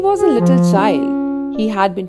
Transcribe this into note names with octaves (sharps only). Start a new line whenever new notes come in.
G#4
F3
C#4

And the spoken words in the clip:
was a little child, he had been